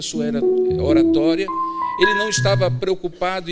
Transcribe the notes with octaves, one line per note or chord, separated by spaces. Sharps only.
A#3
F#4
E2
E4
C6
B5
G#6
B2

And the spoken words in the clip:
sua oratória ele não estava preocupado